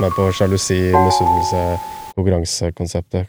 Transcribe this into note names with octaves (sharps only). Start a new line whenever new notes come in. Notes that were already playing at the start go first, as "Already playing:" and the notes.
Already playing: C#6 D6
C#6
F#4 C#5 F#5 A5
G#5
A5